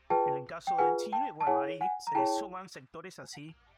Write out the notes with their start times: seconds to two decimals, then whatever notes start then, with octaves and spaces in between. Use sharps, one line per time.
0.10 F4 G#4 B4 G5 A5
0.67 G5
0.78 F4 G#4 B4 F#5 G#5
1.12 G5 A5
1.40 A5
1.47 E4 G#4 C#5 F#5 G#5
1.81 F#5 G#5
2.07 A#5
2.14 E4 G#4 C#5 G5 A5